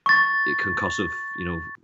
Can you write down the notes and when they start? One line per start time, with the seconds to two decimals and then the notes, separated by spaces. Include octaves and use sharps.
0.06 C#6 A6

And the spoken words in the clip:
concussive, you know,